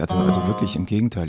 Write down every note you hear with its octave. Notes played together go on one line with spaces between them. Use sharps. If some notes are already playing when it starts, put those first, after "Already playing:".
F#3
F#2
G#2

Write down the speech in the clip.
Also, also wirklich im Gegenteil.